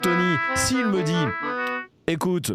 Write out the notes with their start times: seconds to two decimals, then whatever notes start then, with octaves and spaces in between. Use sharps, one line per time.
0.01 B3 E4
0.48 C4
0.72 B3
0.95 D3 A3
1.14 D4
1.27 E4
1.42 D3 B3
1.58 F#4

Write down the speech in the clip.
Tony, s'il me dit... Écoute,